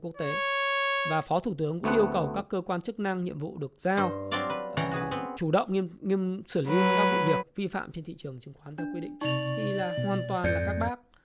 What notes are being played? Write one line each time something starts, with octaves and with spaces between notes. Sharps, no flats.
C#5
D2 A3 B3 C4 F#5
G2 C5
F#3 C4 D4 F4 D5 F5
B4
E3 C#4 F#5 G5 A#5
F#4 G#4 B4
B3 C4 B4
F#3 B4
D4
C3 D#4 D5 C#6 F7
B2
F2 G#2 D5 G6 C#7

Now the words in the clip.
quốc tế. Và phó thủ tướng cũng yêu cầu các cơ quan chức năng nhiệm vụ được giao uh, chủ động nghiêm nghiêm xử lý các vụ việc vi phạm trên thị trường chứng khoán theo quy định. Thì là hoàn toàn là các bác